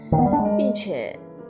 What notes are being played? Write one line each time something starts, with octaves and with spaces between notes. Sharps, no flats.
D#3
B3
G3
D4
G#3